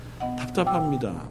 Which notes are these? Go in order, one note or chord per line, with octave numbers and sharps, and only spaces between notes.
B3 D#5 F#5
G5 D6 E6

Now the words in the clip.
답답합니다.